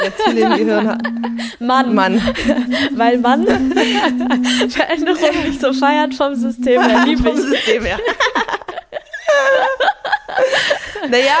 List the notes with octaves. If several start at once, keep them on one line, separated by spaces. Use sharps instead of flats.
F4
E4
F4
D#4
E4
A#3
B3
C4
A#3
A#3
A#3
B3
B3
C#4
C#4
B3
C4
B3
B3
A#3
B3
C4
C4
B3
B3
D4
D#4
F4
D#4
C#4
B3
C4
A#3
B3